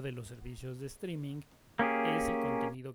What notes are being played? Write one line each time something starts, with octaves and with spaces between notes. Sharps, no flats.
A#3 C#4 G4 G#4